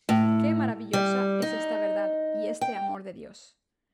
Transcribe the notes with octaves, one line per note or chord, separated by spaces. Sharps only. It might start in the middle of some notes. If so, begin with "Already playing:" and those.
A2
G3
D#4
G5